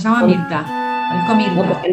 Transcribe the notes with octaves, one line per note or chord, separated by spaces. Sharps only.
C#4
B3 A5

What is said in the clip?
se llama? Mirta. Parezco Mirta. No, porque